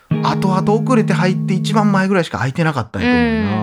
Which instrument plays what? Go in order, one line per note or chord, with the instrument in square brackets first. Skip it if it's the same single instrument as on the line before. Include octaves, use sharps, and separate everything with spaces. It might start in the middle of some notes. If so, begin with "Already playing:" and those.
[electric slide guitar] D#3 A3 G#4 A#4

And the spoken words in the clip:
後々遅れて入って一番前ぐらいしか空いてなかったんやと思うな。